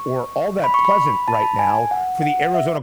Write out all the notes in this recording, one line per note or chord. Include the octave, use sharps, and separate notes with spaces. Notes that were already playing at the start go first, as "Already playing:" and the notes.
Already playing: C#6
B5
C#6
B5
A5
B5
A5
G#5
F#5
F#5
E5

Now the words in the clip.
or all that pleasant right now for the Arizona